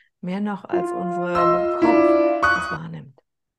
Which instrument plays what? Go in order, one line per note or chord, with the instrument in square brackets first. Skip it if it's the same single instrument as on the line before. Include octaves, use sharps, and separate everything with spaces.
[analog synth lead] F4
[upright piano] D#5 C6 E6
D4 E4
C#6 D#6 F#6